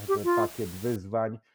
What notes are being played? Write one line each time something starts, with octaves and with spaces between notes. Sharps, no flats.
G4
F4